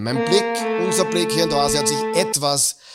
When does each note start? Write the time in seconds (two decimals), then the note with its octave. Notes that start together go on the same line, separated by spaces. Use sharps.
0.12 A#3
0.60 A3
1.07 A3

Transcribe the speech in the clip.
Mein Blick, unser Blick hier in der Oase hat sich etwas